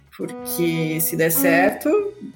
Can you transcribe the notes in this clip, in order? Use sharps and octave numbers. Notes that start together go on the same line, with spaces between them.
B3
C#4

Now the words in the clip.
Porque se der certo,